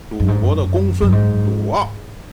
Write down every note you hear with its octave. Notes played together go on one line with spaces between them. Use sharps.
F#2
G#2
F#2
F#2
G#2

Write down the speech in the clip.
鲁国的公孙鲁傲